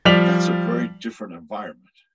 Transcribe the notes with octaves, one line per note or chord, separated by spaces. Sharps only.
F3 G3 D5 B6 F7 F#7